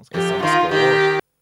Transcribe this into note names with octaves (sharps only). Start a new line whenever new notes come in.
F2 G4
C3
D#3 F4
D#3 G4